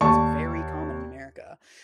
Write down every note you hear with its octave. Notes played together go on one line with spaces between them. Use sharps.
D#2 D5 A5 C#6